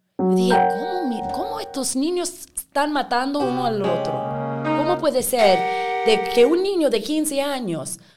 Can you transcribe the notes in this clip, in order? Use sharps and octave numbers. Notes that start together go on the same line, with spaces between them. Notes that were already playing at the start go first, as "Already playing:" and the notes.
F#3
A#4 C#5 F#5 G5 A#5 G6
C3 F#4 G4
G#3 C#4 G4
C#3 A#3
D#4
G4 A#4 F#5